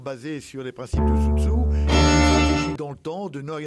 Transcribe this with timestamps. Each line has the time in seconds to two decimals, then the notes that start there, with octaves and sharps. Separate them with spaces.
0.93 D2 A3
1.87 D#2 D4 E6